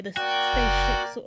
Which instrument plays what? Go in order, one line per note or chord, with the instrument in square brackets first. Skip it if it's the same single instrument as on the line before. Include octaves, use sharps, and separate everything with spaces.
[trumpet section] A#3 D5 G5 [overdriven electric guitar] F#4
[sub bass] F#1